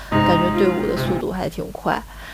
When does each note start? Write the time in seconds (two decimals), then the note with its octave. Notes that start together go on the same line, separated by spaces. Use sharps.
0.12 G#2 C3 D#4
0.54 F4
0.97 C3
1.05 A#2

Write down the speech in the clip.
感觉队伍的速度还挺快，